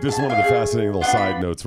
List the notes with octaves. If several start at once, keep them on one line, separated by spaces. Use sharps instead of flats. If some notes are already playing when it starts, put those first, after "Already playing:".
Already playing: C#4 G#4
A5
G#5
F5
A3 D4 G#4
B3 D4 F4 F#5
B5